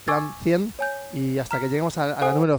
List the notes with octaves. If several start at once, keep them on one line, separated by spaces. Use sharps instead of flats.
G#5 C#6 D6 E6 G#6 A6
C#5 G#5 G6
A#5 F6 B6
A4 C5 F#5 G#5 D#6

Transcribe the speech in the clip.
plan 100 y hasta que lleguemos a, la número